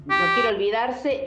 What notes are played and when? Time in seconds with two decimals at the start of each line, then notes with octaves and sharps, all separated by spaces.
0.10 G4